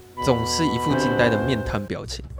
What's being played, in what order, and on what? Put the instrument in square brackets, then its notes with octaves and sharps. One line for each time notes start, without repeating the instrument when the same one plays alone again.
[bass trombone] B2 [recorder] B5
[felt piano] D2 C3 [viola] C5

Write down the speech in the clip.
总是一副惊呆的面瘫表情，